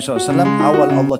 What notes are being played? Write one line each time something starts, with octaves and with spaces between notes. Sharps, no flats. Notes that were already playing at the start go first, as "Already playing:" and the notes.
F#4
C#3
G#3
D#4
F#4
C#3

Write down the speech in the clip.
SAW, awal Allah